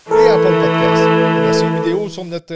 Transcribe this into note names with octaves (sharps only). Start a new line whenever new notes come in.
E3 A3 A4 A#4